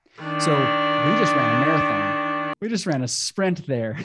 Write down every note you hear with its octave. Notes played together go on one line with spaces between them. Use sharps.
D#3 D4